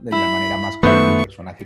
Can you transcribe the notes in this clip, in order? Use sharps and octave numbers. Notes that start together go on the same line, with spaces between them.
E4 B5
F#2 D#3 A3 B3 B4 C5 E5 C#6